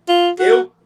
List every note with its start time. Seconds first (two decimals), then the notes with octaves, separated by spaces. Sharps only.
0.08 F4
0.39 F#4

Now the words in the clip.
eu,